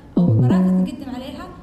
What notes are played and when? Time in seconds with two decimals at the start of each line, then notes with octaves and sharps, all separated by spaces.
0.17 F3
0.28 A2
0.39 B2
0.50 F#3